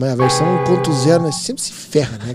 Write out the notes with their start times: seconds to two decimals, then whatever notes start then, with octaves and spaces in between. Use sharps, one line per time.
0.20 C3 G#4 B4 G5 G#5 C#6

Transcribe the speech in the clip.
Mas a versão 1.0 nós sempre se ferra, né?